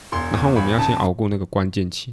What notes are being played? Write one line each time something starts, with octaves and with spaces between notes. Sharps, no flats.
E1 C6
E2
E1 B5
C#3 A5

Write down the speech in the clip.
然后，我们要先熬过那个关键期。